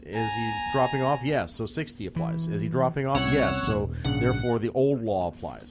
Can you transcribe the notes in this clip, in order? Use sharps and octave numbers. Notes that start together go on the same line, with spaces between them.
G#5 A#5
E3
C2 C4 C#4 C#5 F#5 E6
D#1 G#1
A#1 G#2 C#3 D4 F#5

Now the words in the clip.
Is he dropping off? Yes, so 60 applies. Is he dropping off? Yes, so therefore the old law applies.